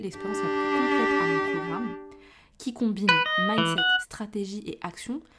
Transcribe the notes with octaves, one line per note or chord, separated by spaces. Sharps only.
D4 G4
B4
D#5
E3
F#5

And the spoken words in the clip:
l'expérience la plus complète à mon programme, qui combine mindset, stratégie et action,